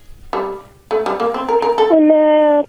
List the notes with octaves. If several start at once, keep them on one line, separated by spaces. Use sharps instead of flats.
G3
A3
G3
A#3
C4
A#4
A#4
A4